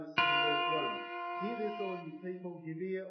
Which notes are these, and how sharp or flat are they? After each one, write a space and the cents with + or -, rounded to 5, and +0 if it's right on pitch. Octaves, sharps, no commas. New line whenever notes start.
F4 +0 B4 -35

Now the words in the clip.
it says in verse 1, Hear this, all ye people, give ear,